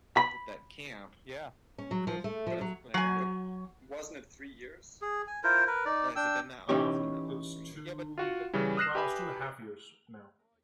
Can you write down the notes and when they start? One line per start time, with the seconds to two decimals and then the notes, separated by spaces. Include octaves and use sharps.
0.17 B5
1.78 C#4
1.91 F#3
2.07 F3
2.24 A3
2.47 F3
2.61 F#3
2.94 F#3 G#5
5.02 G#4
5.27 G#5
5.44 E4 F4 A#4 C5
5.67 A#4 B4
5.86 D#4 D5
6.16 D4 G5 E6
6.69 E3 C#4 D#4 G4 C#5
8.18 F4 F#4 F#5
8.53 C#3 E3 G3 C#4
8.77 D#6 F6 F#6 A#6 C7 E7
8.95 G4 B4 E5 G#5 B5